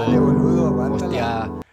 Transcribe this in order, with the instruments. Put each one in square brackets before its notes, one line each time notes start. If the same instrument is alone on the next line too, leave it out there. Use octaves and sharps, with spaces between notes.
[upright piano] E2 D3 G3 B3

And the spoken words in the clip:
Dale, boludo, aguántala. Hostia.